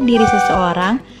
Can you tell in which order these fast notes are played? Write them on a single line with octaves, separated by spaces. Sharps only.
G5 D6 F#5